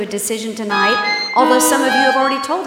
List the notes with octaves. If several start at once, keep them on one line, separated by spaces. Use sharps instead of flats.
G#5 D#6
C7
D#4 B4
G5 G#5
C#6